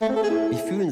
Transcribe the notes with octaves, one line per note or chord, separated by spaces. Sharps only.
A3
C4
A4
G#4
E4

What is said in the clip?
Wie fühlen